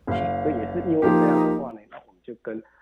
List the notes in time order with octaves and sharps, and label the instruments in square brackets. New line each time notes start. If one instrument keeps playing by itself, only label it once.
[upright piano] F#1 F5
[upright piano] F3 A#3 G4 [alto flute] D#4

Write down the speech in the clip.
是，所以也是因为这样的话呢，那我们就跟